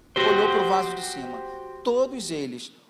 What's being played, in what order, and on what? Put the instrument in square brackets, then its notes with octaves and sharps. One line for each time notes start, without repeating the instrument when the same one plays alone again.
[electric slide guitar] F#4 G4 C5